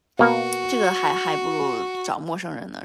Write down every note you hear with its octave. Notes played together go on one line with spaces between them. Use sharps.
B2 A#3 F#4